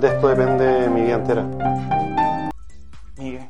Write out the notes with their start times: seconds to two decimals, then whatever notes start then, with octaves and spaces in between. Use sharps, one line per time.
0.08 C3 D5
0.28 D#5
0.34 G3
0.47 F5
0.60 C3
0.67 G5
0.86 C4
1.12 C3
1.39 G3
1.60 F5
1.65 C3 G5
1.91 D#3 G5
2.17 D#4 A5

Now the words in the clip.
De esto depende mi vida entera. Miguel.